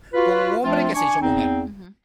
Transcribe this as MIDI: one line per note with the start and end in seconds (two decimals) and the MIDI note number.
0.13 0.54 65
0.13 0.54 66
0.13 0.54 71
0.63 0.89 53
0.63 0.89 57
0.63 0.89 60
0.63 0.89 62
0.63 0.89 65
0.94 1.20 62
0.94 1.20 80
0.94 1.20 85
1.21 1.63 40
1.21 1.63 60
1.21 1.63 63